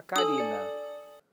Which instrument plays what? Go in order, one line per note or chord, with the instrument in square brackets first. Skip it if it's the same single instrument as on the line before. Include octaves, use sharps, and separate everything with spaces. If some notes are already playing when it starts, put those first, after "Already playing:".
[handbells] D4 G#5 [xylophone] A4 D#6
[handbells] D5 C#7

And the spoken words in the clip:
Karina.